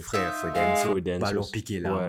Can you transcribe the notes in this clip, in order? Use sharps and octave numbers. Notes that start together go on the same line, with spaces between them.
D#4 F4 E5
G#3 F5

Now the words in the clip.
Frère Foden, Foden, ballon piqué là, ouais.